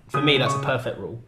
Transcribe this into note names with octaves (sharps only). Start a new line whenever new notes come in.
C#3 D#6
C#3
C#6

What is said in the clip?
For me, that's a perfect rule.